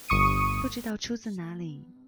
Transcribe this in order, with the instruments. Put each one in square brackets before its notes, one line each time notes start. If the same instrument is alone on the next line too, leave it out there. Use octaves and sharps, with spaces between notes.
[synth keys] G1 C#6 D#6 C#7 D#7